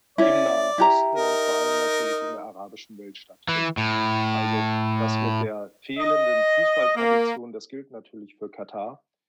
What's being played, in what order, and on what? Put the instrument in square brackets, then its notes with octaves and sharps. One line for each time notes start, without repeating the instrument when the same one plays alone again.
[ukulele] C#4 E4 [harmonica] D5
[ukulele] E4 G4 A#5
[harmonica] D#4 A#4
[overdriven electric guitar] E3
A2
[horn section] D#5
A#3